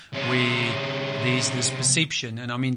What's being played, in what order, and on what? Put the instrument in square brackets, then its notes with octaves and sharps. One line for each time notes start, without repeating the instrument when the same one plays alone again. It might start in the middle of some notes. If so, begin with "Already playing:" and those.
[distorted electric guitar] C3 C#4